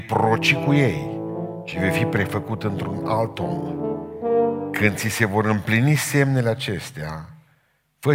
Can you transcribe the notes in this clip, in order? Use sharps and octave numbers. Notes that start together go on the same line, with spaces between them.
G2 E3
E3
A2 E3
F3
G2 D3 E3
E2 C#3 E3
E3
E2 D3 F3
A3
G2 D3 A#3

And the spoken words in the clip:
proroci cu ei și vei fi prefăcut într-un alt om. Când ți se vor împlini semnele acestea, fă